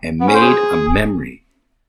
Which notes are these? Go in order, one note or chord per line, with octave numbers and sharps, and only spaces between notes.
B3
C#4
C5
G#4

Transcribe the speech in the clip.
and made a memory,